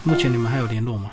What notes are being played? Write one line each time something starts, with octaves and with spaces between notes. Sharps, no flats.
F4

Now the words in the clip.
目前你们还有联络吗？